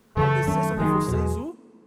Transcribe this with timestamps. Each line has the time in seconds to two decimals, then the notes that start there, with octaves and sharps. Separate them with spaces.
0.16 F#2 C#3 E3 A3
0.46 F#2 D#3 F#3 A3 C#4
0.77 F#1 F#2 D#3 F#3 G#3
1.07 E2 B2 F#3 G#3